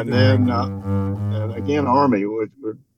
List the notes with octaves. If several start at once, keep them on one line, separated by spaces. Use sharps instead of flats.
G#2
G2
G2
G#2
G2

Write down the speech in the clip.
and then uh, and again army we're, we're